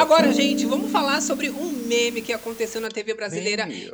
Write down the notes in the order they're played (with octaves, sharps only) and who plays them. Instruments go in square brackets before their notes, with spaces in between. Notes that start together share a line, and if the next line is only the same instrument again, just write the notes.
[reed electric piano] G#3 A#3 C4 D4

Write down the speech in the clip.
Agora, gente, vamos falar sobre um meme que aconteceu na TV brasileira Meme.